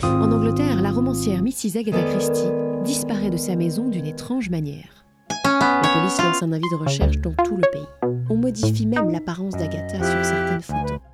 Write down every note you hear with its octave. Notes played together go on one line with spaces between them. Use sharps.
G#1 C4 F4 D#6
D#3 G#3 B3 A4 A#4 D5
G#5
C#4
B3
C#5
F4
C6
C#3
D2
F4
C#5
B2
A2
D#4
F#2 D#5
F2 F3 E4 G4 F#6
D2 G#5
B4